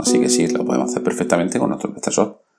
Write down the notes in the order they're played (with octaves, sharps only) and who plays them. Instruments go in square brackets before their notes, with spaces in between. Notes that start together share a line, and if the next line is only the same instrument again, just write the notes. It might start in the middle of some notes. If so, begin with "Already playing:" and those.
[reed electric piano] B3 F#4